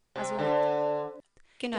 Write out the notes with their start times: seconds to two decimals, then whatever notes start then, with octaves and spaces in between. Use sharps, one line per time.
0.16 C3
0.39 D3